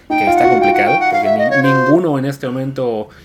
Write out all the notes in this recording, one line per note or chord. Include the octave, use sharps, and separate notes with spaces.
D#4 G5
F4
F#5
F#4
F4 G5
F#5
G5
F#5
F5
E5
D#5
C#5
C5